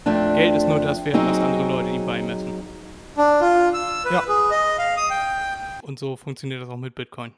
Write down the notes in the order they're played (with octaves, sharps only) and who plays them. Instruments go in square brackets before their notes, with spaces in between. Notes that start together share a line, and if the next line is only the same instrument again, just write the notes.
[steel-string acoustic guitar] F2 A3 C4 D4
F#3 C4 D#4 G#4
[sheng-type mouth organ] D4
F4
E6
B4
G#4
D#5
F5
D#6
G5